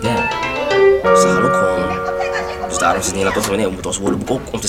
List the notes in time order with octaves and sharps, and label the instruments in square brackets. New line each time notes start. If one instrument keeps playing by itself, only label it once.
[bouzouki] A#3
A5
E4
C4
D4
G4
[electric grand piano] F#3 A#4 C#5 D6 F6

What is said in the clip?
damn. Ze gaan ook gewoon. Dus daarom is het Nederland ook zo, nee, we moeten ons woordenboek ook om te